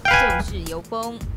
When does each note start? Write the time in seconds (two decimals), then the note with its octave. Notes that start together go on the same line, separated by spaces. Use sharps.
0.05 G5
0.08 F5
0.11 B4
0.14 G#5